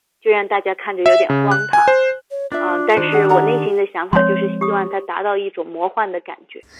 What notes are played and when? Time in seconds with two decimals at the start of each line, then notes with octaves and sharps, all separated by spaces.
1.06 E5
1.30 C#3
1.51 F#6
1.73 G#5
1.88 C5
2.31 C#5
2.52 D4 F4 D5 E5
2.97 D#3 D4 C5
3.11 D#4 G4 G#4 F#5
3.29 G4 A4 F#5 A#5
4.13 F3 G#3 C4 C#5 C6
4.61 G4 D#6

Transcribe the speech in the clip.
就让大家看着有点荒唐。嗯，但是我内心的想法就是希望它达到一种魔幻的感觉。